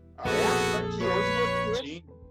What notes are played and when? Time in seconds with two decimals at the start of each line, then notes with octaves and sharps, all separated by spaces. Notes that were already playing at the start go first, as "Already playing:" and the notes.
0.25 A#1 F2 B3 F#4 G#4 A4
1.01 B4 C#5